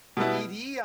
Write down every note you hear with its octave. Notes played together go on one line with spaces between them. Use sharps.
B2 G3 B3 E4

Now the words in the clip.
Iria